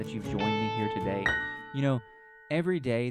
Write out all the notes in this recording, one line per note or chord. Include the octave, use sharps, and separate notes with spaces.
A4
F#6 A#6